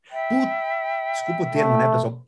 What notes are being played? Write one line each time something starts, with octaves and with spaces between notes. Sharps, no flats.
E5 G5 B5
A3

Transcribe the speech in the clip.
puta Desculpa o termo, né, pessoal?